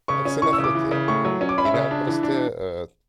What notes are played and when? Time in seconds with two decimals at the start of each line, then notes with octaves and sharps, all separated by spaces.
0.08 C#3 C#6
0.25 C#4
0.42 E3 C#6
0.53 E6
0.58 C#3
0.64 D6
0.75 E3
0.91 C#3
1.08 A2 C#6
1.25 F#3
1.41 C#4
1.49 D6
1.58 C#4 B5
1.65 E5
1.74 C#3
1.91 D4
2.07 E3
2.23 D4